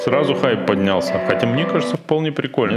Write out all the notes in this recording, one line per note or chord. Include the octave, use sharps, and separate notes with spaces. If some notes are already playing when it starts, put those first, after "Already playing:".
Already playing: B4 D5
F#3
C3
C4
F#2
C4
F#2
D5
F#3 C5 E5
F#2
C4
G2 B4 D5
B3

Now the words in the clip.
Сразу хайп поднялся. Хотя мне кажется, вполне прикольно.